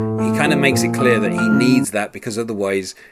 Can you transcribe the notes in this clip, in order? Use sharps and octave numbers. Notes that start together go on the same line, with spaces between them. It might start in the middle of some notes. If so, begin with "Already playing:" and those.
Already playing: A2
A3
F3
A#2
A3 D#6
F3
F6
C#3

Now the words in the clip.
he kind of makes it clear that he needs that because otherwise,